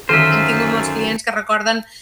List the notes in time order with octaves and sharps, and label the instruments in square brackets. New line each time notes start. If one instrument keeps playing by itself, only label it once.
[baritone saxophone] F#2 [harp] D3 D#3 F5 [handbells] A4 F6 [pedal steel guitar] C5 E5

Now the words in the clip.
hem tingut molts clients que recorden